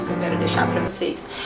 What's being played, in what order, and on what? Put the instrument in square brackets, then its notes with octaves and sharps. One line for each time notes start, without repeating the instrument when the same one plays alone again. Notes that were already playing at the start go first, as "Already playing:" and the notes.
Already playing: [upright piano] A#2 [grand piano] D4
[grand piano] F3
G#2
[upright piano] A#2 [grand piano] B3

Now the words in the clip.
que eu quero deixar para vocês.